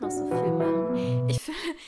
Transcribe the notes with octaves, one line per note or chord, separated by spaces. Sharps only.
D4 F#4
D4
E3 F#4 B4
E3
E4 B4 E5
F#3
B3
B2
B2